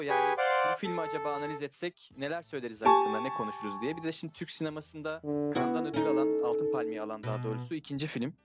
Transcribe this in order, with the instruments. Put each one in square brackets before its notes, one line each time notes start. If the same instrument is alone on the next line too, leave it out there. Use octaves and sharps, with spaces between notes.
[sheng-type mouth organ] G4 G#4 B4 G#5 B5 C#6
C5 D5 F5 F#5 C6 D6
A4
[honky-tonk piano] G4 G#5 A5 C#6
[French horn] D3
[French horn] B3 [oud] E4 F#4
[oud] C#4 D#4 [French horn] A4
[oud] B2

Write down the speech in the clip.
Yani bu filmi acaba analiz etsek neler söyleriz hakkında, ne konuşuruz diye. Bir de şimdi Türk sinemasında Cannes'dan ödül alan, Altın Palmiye alan daha doğrusu ikinci film.